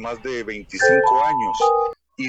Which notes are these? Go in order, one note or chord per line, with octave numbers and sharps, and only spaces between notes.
A4 C5 G5 G6 A6
A5 B5
A#4 B4 G5 G#5 D#6